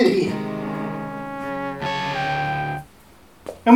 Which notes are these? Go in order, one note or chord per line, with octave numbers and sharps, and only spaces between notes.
C3 D#3 G#3
C#4
C#3 F#3
D2 C#5 A5
G5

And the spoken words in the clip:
get here. And